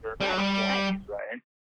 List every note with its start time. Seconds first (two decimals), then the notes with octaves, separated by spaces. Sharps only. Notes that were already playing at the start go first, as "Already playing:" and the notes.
0.21 G3
0.29 F#3
0.38 G3